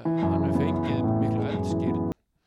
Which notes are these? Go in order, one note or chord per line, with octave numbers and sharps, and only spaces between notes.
E3
F#2
C#3
B3
E3
A1
A2
B3
G#3
F#2
E3
B3